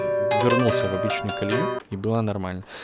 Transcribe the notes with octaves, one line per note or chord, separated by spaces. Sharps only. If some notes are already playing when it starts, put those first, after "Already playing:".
Already playing: B2 G3
G#4
B4
C5
D5
B2 G3 D#5
F5
F5
B2 G3 D#5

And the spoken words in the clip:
вернулся в обычную колею, и было нормально.